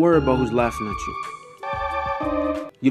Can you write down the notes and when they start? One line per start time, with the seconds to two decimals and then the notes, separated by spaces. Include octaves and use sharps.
0.13 D2 G#4 F6
0.62 C#6 D6
1.63 C#5 G5 A5 D6
2.20 D4 D#4 C5 D5 D#5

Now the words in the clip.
worry about who's laughing at you. You